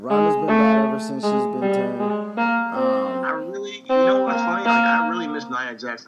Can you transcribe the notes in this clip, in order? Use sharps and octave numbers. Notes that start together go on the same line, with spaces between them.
G#3
A3
G#3
G3
G#3
A#3
C4
C4
A#3
A#3